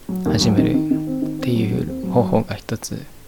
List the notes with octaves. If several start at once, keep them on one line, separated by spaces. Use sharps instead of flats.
F#3
D#2
F#3
D#3
D#3
D#3
C4
D#3
C4
F#3
D#2
C4
F#3
F#3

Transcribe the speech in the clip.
始めるっていう方法が一つ